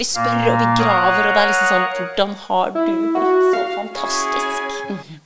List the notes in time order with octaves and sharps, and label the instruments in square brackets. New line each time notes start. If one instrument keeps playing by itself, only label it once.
[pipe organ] A#2 A#3 F5
A#4 C#5 F5 F#5 D#6 F#6
[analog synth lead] E4
F#4
F5
[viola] C#4 G#5 [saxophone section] E4 F#4 [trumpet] G#4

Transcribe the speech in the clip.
Vi spør og vi graver, og det er liksom sånn Hvordan har du blitt så fantastisk? Mhm.